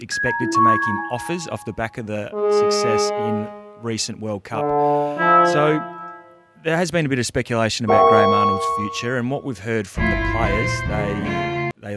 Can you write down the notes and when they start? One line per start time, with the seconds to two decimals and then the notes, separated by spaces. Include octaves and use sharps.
0.12 G#6
0.27 A#5
0.41 E4
0.55 C#6
0.69 G#6
0.83 A#5
0.98 G#5
2.33 G#3
4.54 D3
5.19 F3 E4
7.88 A#4 E5 G5 C#6
9.97 G1 E2 E4 F4
10.43 A#2 C5
10.85 E2 C#3
11.21 A3 F4